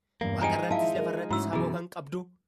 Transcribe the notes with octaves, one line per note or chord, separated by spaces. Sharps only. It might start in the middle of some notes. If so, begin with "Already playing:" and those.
E2 G2 A#3
F3 G#3 D#4 G5 G#5 A#5
E4 C5 E5 F5 A5
G#4 A#4
G#2 A3 C#4 E4 F#4 E6
F#2 B2 E3 E4 G#4 D5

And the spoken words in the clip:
waaqa irrattis lafa irrattis haboo kan qabdu